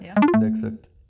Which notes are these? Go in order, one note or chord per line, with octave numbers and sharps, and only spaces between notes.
G#3
D4
F4
A3